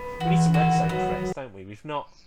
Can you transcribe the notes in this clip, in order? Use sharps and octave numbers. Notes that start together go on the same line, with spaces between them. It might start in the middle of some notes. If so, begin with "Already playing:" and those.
Already playing: B3
E3 F#4
D#3 F#4
F#3 B3